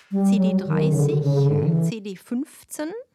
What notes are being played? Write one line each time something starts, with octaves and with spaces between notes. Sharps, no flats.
G3
F#3
D#3
C#3
D3
C#3
D3
E3